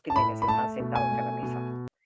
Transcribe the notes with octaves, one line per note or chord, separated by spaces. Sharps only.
A5
A2 B5
B5
A3 A5
B2
G#5
A3
B2